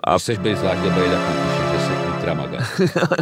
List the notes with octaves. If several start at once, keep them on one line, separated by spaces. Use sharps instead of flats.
C#3 F3 D5 E5 E6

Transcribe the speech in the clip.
A... Když chceš být zvlášť dobrý, tak napíše, že jsi ultramaga.